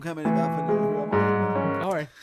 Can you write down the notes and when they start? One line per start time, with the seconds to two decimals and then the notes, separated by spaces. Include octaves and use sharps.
0.25 E3 A3
0.68 G#3 A3
1.12 G#2 G3
1.41 F#3
1.55 C#4
1.64 D#3